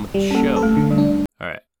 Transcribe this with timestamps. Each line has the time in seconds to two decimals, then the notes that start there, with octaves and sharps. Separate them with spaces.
0.14 G3
0.31 C#4
0.35 A#3 A4
0.56 A4
0.63 A3
0.76 D3
0.91 G3
0.98 D4